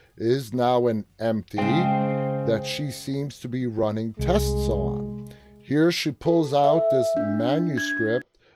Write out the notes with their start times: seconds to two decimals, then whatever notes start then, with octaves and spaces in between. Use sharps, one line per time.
1.58 C#3 G#3 C5 G5
4.19 C2 G#3
6.26 A4
6.64 E5
7.17 D4
7.78 G#6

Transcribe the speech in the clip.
is now an empty that she seems to be running tests on. Here she pulls out this manuscript